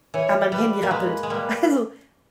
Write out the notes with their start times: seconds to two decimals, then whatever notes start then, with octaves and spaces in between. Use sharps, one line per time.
0.14 E3 C#5
0.52 G3 B4
0.83 A#3
0.91 G#3 B4
1.23 G#3
1.30 G3 A#3 B4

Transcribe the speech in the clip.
an meinem Handy rappelt. Also,